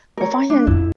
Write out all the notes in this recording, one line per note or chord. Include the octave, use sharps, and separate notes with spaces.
A#4 C#5
D4
F2 E4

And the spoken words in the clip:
我发现